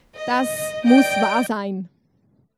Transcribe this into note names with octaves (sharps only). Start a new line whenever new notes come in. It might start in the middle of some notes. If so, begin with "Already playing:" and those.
D#5
D5 D#5 G5 G6 D7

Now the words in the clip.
das muss wahr sein.